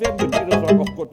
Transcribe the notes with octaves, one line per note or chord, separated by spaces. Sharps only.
C#5 F5 A#5 C6
C4 G#4 A#4
D4 E4 A#4 D#5 F5 G#5
G#2 D#4 E4 F#4 B4 G#5
G3 G#3 E4
B5